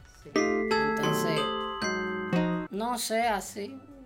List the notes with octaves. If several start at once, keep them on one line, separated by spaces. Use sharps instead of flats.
A3 D#4 F4 G4 B6 C7
G#4 A4 A5 E6 G#6
B2 D#3 F#3 C6
C5 D#6 F#7
G#2 F#3 G6 C7
F3 D#4 F#4